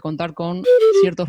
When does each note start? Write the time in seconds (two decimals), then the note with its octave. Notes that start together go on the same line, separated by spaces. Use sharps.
0.65 B4
0.80 A4
0.93 G4